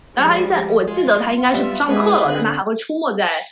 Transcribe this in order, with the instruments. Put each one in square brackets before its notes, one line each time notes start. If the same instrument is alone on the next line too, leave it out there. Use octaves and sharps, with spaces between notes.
[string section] F3 G3 G#3
[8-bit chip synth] G#3 [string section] F4
[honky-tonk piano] G3 B3 [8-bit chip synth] E5
[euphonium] G#3 [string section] E4 [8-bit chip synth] G#4 B4
[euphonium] D3 [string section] C4 F#6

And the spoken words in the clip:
当然，他现在我记得他应该是不上课了，但他还会出没在